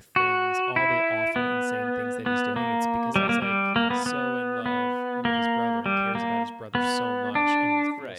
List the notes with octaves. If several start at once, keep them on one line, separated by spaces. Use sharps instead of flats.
F#4
E4
B3
B3
A#3
G3
A#3
G3
A#3
B3
B3
B3
A#3
G3
A#3
B3
D4